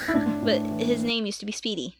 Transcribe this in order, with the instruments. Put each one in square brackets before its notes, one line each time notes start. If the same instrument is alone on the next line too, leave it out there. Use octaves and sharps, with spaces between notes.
[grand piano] E4
A2 D4
A2
E3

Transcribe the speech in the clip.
But his name used to be Speedy.